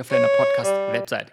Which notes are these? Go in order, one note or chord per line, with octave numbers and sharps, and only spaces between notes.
C#5
G3